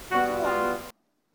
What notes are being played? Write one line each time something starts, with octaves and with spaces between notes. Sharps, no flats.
B2 G3 B3 F#4
F4